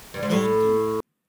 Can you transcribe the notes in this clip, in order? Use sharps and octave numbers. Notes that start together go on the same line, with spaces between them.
G2
G#2
A2